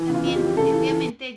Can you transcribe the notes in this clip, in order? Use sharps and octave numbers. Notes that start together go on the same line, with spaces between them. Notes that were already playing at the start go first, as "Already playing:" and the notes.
Already playing: E3
C#3 F4
F2
E3 G4
C#3 A4
E3
E3